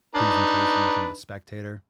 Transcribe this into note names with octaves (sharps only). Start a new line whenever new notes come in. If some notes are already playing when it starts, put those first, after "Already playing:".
D4 D#4 B4